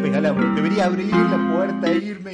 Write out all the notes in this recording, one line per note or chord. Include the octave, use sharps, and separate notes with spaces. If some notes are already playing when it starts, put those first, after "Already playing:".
Already playing: G3 C4 G4 A#4 C#5
G3 A#3 E4
F3 G#3 C4 F4
E4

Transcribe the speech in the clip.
pegar la, debería abrir la puerta, irme